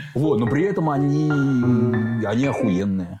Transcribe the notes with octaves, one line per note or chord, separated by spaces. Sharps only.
G#4
A#6
F#4
F6
B2
A6
D7
C4